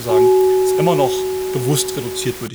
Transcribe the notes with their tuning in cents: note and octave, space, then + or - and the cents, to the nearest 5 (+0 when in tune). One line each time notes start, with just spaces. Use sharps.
F#4 +20 G#5 +30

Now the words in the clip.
sagen, ist immer noch bewusst reduziert, würde